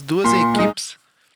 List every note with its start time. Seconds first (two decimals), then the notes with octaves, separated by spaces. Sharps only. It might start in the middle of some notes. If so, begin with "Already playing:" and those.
0.24 A#2 C6
0.54 G#3 D#4